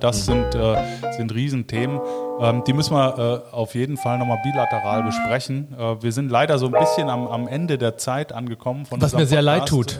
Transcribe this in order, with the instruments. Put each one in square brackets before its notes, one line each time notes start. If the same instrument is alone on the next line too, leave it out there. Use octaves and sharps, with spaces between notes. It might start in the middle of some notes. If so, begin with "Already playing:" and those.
[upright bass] G2
[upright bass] B1 [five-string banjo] G#3 G#4 B4
[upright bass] C3 A#3 [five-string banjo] F4 C5 F5
[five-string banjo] A#4 F5
[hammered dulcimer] D3 B3 D4
[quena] G5
[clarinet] G#5
A#3
[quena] F5
[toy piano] A4 B4 D#5 F#5 G#5 A#5